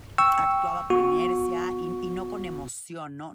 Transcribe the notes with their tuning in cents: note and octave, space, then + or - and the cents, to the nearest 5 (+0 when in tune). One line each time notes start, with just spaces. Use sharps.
G5 +0 C#6 +0 E6 +0
B3 +0 F#4 -30 C#6 +10